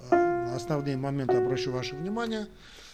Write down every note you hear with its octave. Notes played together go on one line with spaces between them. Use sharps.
F4
F#4